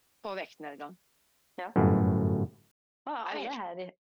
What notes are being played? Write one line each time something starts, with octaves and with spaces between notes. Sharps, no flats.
G1 F#2 A2